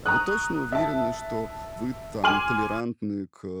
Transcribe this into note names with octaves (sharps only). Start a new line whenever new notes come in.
A#5 C#6 D#6 F#6
E5 A5
G#5 C6 D6 F6 D#7 F#7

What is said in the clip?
А вы точно уверены, что вы там толерантны к